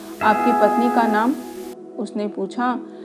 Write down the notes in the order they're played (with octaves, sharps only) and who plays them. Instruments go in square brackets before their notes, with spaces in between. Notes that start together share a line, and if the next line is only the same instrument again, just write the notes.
[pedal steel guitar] B3 F4 G#4 E5